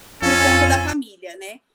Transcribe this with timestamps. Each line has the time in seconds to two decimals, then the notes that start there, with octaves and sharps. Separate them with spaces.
0.22 F2 C#4 F4 A4 G#5